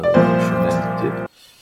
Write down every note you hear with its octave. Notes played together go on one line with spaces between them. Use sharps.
D5
C2 A#2 F3 C5